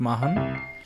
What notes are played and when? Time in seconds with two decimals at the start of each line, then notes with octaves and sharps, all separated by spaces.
0.23 F5
0.36 C2
0.55 C7